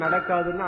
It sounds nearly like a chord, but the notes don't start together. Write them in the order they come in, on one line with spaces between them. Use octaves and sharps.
F6 E6 A6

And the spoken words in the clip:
நடக்காதுன்னா